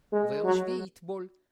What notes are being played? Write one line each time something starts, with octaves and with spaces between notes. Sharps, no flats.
G#3
F#3